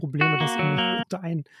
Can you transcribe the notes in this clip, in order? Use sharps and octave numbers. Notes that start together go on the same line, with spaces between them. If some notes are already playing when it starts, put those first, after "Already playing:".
F#4
A#3
F#3
A#3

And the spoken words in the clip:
Probleme, das irgendwie unter einen,